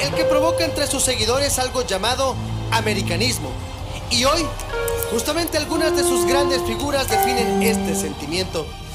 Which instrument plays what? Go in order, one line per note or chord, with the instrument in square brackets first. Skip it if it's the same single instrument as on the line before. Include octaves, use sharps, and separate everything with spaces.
[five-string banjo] C5
[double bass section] A1
[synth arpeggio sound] B4 D5 C#6
A#4 C#5
[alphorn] F4
[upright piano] G4 F#5 C7
[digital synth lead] G3